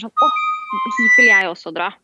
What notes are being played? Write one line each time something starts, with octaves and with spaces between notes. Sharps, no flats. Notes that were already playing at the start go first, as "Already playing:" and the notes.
D#6
D7
C6
B6